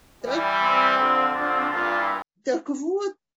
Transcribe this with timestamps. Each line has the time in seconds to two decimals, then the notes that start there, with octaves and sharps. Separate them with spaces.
0.25 E3 G3
0.61 C4
0.98 D3 F3
1.35 D3 F3 D4
1.47 C4
1.60 D4
1.71 G2 A#2 F4
1.98 E4